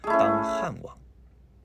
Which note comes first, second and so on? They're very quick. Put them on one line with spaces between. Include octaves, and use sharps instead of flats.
G#4 A3 E4 C#4